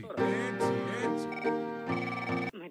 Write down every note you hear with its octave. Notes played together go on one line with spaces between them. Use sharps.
A#2 G3 C4 G4 A#4
A#2 G3 C4 G4 A#4
D#3 A#3 G4 A#4
D#3 A#3 G4 A#4
A#2 F3 C4
A#2 F3 C4